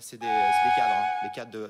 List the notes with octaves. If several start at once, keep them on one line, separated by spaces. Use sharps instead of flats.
F#5 G#5